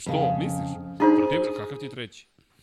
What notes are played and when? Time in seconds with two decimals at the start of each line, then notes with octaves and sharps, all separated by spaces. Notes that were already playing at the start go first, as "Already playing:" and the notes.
0.06 F2 C#3
1.00 D4 D#4 G#4 C5